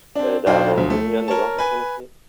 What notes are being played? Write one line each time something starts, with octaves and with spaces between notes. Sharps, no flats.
C4 D4
B1 D4 F#4 C5 F5 G5
D2 F3 F#3
A3
A#4 C#5 A5
B4 G#5